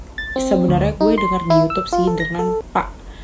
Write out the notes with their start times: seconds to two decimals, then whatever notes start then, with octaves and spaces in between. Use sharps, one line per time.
0.18 A6
0.36 C4
0.68 D2
1.01 D#4
1.18 C6
1.50 E4
1.70 E6
1.92 F4
2.07 A4
2.20 A#6
2.39 A4